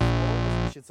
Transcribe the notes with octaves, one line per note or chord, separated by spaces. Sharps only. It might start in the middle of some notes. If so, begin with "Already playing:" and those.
A#1